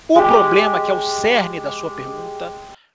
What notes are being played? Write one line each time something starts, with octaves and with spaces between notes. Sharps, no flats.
G#3 G4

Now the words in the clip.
O problema, que é o cerne da sua pergunta,